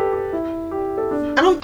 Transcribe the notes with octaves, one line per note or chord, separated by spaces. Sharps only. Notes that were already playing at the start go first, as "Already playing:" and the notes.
Already playing: G4 A4 B4
G4
E4
G4
A4
D4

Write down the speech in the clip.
I don't.